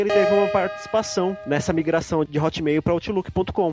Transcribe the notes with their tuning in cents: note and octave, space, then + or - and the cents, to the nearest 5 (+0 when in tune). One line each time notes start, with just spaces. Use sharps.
G#4 -40 D#5 +0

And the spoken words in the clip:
ele teve uma participação nessa migração de Hotmail para Outlook.com.